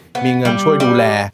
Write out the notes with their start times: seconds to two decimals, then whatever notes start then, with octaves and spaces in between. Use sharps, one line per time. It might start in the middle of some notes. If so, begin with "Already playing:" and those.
0.15 B3
0.45 G3
0.80 G3